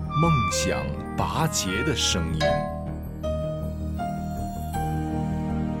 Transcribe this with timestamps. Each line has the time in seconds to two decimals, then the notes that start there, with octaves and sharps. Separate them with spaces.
0.11 D6
0.51 C5
0.92 G4
1.34 G#3
1.67 A#4
1.99 C#4
2.41 D5 E5 F#5 C6 G#6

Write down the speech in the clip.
梦想拔节的声音，